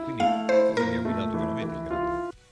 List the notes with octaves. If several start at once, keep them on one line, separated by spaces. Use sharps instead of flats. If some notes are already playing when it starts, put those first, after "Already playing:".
Already playing: E4
A3 F5
E4 C5
A#2 A#4
A3
E3
E3
F4